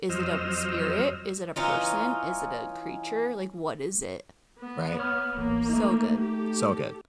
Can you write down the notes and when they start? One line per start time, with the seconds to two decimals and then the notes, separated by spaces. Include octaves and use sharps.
0.09 F2 F#3 C5 D#5 E6 F6
1.56 E3 C#4 D#4 F4
4.59 B3
4.99 C#5 F6
5.37 A1 A#3
5.69 A3 D#4
6.18 G4 A4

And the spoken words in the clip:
is it a spirit? Is it a person? Is it a creature? Like, what is it? Right. So good. So good.